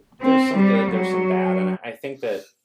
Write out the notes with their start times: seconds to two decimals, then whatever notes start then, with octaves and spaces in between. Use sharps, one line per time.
0.22 C4
0.56 G3
0.91 F#3